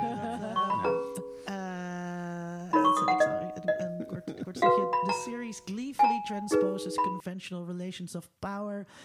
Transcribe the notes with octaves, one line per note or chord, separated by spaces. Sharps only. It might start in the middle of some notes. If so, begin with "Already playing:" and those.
Already playing: G#5
C#6
B5
C#4 G#4 B4 A#5
D#4 A#4 C#5 B5
C#6
D#6
F#5
D#5
D#5
F#4 B4 F5
B5
A#5
G#5
A#5
D#4 G#4 B4
B5